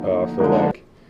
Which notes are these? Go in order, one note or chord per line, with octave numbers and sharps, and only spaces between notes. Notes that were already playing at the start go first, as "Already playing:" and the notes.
Already playing: D2 D3 F3 A#3 D#4
D3 F3 G#3 D#4